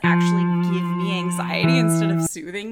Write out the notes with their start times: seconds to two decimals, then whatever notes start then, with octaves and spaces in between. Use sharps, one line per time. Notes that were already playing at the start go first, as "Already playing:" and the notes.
0.04 F3
1.63 E3